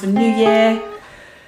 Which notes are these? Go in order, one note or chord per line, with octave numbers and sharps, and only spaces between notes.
C4
G#4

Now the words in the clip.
for New Year.